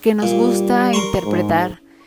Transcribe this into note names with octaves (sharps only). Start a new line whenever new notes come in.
A#2 G3
A#4 C6 C#6
G#2